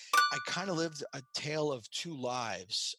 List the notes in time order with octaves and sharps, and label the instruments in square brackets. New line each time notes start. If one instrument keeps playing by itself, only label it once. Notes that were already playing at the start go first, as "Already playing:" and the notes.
[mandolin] D6 F#6